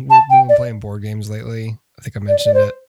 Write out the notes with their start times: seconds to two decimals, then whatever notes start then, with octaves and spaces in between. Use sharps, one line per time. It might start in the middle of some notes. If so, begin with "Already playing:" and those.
0.10 A5
0.29 G5
0.49 D5
2.28 D5
2.44 D5
2.54 C5